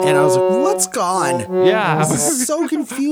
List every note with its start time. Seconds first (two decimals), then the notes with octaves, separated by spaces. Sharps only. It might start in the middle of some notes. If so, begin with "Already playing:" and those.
Already playing: F#3
1.13 F3
1.46 F#3
1.80 D#3
2.12 D3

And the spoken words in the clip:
And I was like, "What's gone?" Yeah. This is so confusing.